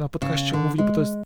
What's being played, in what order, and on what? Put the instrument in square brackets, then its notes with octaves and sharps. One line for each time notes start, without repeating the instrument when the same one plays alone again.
[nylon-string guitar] C#3
D3
G#3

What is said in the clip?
na podcaście omówić, bo to jest